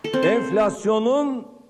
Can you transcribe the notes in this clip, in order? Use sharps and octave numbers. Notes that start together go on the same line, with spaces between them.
A4
C4
C5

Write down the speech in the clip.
enflasyonun